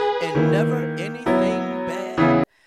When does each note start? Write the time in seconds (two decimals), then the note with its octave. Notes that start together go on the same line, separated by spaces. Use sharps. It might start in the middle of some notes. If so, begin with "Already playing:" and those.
Already playing: G#4 B4
0.35 D#3 A#3 E4
1.26 F#3 B3 E4
2.17 C#3 E3 B3 E4